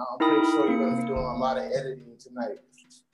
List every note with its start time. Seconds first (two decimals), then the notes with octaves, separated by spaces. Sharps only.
0.20 D#4 E4 A#4 G5 B5 D#6
0.68 A#3 C#7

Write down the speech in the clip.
I'm pretty sure you're gonna be doing a lot of editing tonight.